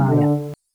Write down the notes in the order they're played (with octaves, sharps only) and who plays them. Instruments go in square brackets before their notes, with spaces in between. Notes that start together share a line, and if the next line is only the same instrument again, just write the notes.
[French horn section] D3